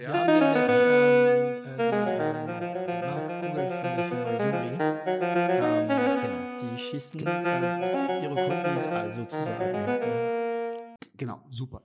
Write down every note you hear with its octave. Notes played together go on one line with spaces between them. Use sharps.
F4
D#4
C#4
B3
B3
A#3
G#3
F#3
D#3
D#3
F3
F3
F#3
F3
F3
D#3
F3
F3
F#3
F3
F3
F3
B3
A#3
G#3
F3
D#3
F#3
F3
F3
F#3
D#4
C#4
B3
C#4
B3
F3
F3
F3
F#3
C#4
F#3
F#3
F3
F3
D#3
F3
D#3
F3
F#3
G#3
B3
A#3